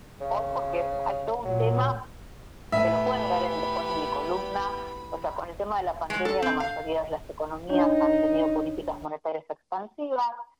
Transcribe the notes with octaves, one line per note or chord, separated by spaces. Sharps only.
C#3
A#2 F#3
A2 B3 G4 E5 G#5 B5
G#3
A4
C4
F5
D4 D#4 C#5